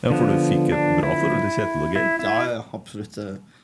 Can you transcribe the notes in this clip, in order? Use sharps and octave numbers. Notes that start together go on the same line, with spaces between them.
D3 F3 B3
D4
E4
E4
E4